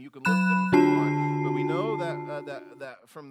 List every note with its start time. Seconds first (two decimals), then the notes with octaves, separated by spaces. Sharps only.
0.25 F#3 B5 F#6 E7
0.72 D3 D4 F4 F#4 A5 C7